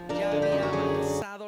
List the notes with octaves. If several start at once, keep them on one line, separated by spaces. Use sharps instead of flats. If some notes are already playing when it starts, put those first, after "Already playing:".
Already playing: F3
D4 A#4
D3
G4
F#2
F#4
F#3 G#4
D4